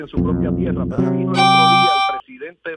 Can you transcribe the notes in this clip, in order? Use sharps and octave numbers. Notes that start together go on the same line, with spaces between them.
B1 F2
C3 F#3
G5 D6